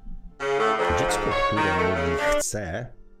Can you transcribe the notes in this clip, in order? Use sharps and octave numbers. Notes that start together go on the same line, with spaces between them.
C#3
A2
F2
G#2
C#5
D#3
A3
C#3
D4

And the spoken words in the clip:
Dziecko, które mówi chce